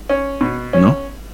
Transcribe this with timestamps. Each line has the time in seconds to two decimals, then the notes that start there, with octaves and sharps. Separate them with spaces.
0.10 C#4
0.41 B2
0.73 C#4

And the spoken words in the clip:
No.